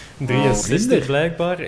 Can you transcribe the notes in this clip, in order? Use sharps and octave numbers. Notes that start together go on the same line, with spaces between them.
G#2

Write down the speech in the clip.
ja. 63 blijkbaar.